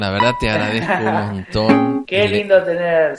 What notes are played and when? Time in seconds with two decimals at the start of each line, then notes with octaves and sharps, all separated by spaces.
0.20 B5
1.69 C4 C#4 G#4 G5